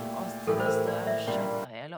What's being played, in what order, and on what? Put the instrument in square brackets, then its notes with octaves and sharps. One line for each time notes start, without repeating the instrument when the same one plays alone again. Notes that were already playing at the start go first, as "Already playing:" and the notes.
Already playing: [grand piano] A#2 A3 E4 G4
[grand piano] A2 E3 A#3 E4 G4 [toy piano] A4
[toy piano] C5
A#4
D5
E5
[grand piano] A#2 G3 A#3 D4 [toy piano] G5